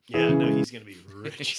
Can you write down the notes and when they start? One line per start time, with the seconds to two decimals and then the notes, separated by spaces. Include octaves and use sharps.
0.14 E3 G#4
0.29 C#3
0.44 G#3